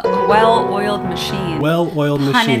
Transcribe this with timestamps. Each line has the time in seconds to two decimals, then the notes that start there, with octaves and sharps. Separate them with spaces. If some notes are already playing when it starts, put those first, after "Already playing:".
0.04 F#3 B4
0.16 G4
0.29 D2 B4
0.42 B4
0.54 B2 F#4
0.79 E2
1.05 D2
1.29 D2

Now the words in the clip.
A well-oiled machine. Well-oiled Pun machine.